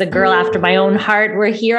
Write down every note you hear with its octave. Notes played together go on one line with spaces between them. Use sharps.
A2 A3 B3
A2 A3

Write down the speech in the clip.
a girl after my own heart. We're here